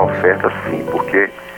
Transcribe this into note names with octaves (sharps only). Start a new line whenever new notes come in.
G2 D3 F#3 A3 D4 D5
C#3 E3 G3 B3 E4 C#5
B4